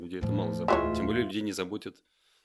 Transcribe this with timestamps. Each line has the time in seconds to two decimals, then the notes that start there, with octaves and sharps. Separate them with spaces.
0.21 E2 A2 F3
0.68 D2 E3 G#3 F4 C#5 E5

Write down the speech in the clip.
Людей это мало заботит. Тем более людей не заботит